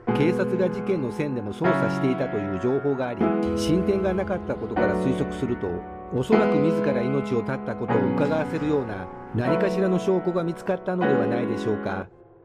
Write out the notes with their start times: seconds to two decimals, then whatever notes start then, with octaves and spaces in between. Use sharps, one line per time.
0.07 B2 G#3 B3
1.64 C#3 F#3 C#4 E4
3.20 E3 G#3 B3 E4
4.76 F#3 A3 D4 F#4 B4
6.32 G#3 B3 E4 B4
7.88 B2 F#3 C#4 G#4 B4
9.44 F#3 A3 E4 B4
11.01 E3 G#3 C#4 F#4 B4